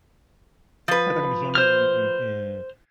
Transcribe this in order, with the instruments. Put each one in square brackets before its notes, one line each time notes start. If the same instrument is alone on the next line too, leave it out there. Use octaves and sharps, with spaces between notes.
[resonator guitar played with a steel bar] F3 B4
[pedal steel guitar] C5 F6